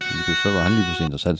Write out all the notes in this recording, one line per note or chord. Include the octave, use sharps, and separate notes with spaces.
F#4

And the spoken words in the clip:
Lige pludselig, så var han lige pludselig interessant.